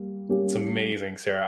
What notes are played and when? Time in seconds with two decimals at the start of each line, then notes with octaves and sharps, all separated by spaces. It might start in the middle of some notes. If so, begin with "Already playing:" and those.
Already playing: G3 A#3
0.29 G3 A#3 C#4 G4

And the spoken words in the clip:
It's amazing, Sarah.